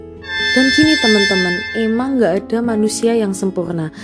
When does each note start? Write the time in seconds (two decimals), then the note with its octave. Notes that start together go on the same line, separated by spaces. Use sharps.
0.23 C5 A5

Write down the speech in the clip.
Dan gini teman-teman, emang nggak ada manusia yang sempurna.